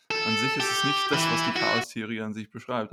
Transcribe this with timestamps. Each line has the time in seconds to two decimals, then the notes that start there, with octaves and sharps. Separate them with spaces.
0.11 A4
0.60 G4
1.13 E3 E4
1.56 F#4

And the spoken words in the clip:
an sich ist es nicht das, was die Chaos-Theorie an sich beschreibt.